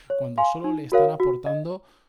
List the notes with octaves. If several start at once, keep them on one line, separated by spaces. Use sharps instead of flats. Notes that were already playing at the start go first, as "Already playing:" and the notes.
C#5
F5 G#5 C6
D#4
F#4 A#4 C#5 F5
F#4
D#5